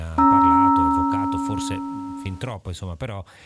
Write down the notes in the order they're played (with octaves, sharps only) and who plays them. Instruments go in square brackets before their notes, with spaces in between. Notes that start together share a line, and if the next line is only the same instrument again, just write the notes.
[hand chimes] C#4 A#5 E6